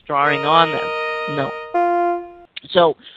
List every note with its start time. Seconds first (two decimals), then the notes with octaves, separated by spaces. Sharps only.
0.22 A#4 D#5
1.74 F4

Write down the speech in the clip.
drawing on them? No. So